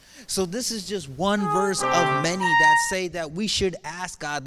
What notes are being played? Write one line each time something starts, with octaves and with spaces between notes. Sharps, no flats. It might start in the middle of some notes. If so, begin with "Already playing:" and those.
G#4
C3 A3 C4 D4 G4
A#5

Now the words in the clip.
So, this is just one verse of many that say that we should ask God,